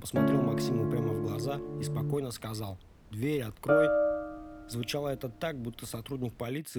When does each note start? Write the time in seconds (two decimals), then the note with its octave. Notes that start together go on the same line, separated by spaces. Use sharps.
0.16 D3 A3 C#4 F4
3.68 D#4 D5 F5